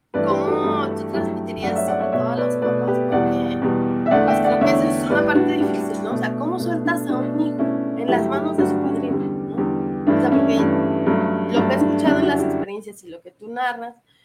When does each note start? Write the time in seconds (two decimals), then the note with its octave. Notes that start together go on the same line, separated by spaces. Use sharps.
0.14 G2 E3 A3 B4 D5
0.30 G4 B4
0.47 F#4 A4
0.64 G2 E3 A3
1.13 G2 F#3 A3 E4 G4
1.62 G2 F#3 A3 D5 F#5
1.76 C#5 E5
1.88 D5 F#5
2.00 C#5 E5
2.12 B2 A3 C#5 E5
2.37 B4 D5
2.62 B2 A3 B4 D5
2.87 G4 B4
3.12 E2 B2 G3 D5 F#5
3.62 E2 B2 G3
4.06 E5
4.11 E2 D3 A3 D5 F#5
4.28 E5 G5
4.44 D5 F#5
4.61 E2 D3 A3 C#5 E5
5.10 A2 G3 B4 D5
5.35 D4 F#4
5.60 A2 G3 D4
6.10 B2 A3
6.60 B2 A3
6.85 D4
7.09 B2 A3 D4
7.34 D4
7.59 B2 A3 C#4 E4
8.08 G2 D3 F#3 A3 E4 G4
8.34 E4 G4
8.58 G2 D3 F#3 A3 D4 F#4
8.83 C#4
9.08 E2 D3 G3
9.57 E2 D3 G3
10.07 G2 E3 A3 D4
10.32 C#4 E4
10.57 G2 E3 A3
11.06 G2 F#3 A3
11.56 G2 F#3 A3 D4
11.81 D4
12.06 F#2 D3 G3 C#4 E4
12.22 D4 F#4
12.38 E4 G4